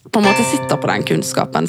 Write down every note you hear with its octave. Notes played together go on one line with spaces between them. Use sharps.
C3 D5 A5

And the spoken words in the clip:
på en måte sitter på den kunnskapen.